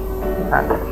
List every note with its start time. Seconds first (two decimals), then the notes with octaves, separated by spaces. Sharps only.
0.21 F#3 A3 D4 F#4
0.53 F#3 A3 D4 F#4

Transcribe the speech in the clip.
Nah,